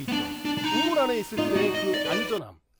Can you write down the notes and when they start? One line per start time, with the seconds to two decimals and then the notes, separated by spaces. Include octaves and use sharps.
0.08 B3
0.12 D4
0.45 D4
0.58 D4
0.64 D#4
1.38 D#4 F4
1.47 D4
1.55 D#4 F#4
1.75 D#5
1.94 D5
2.05 B4
2.12 D5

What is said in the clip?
있던 우물 안에 있을 때그 안전함